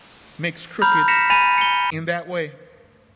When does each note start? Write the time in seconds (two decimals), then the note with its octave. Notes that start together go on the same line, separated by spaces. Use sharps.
0.82 A#5 B5 F6 G6 F7
1.08 A#6 B6 C#7 E7 F7
1.30 G#5 B5 A6 D#7 F7
1.58 C#7 G7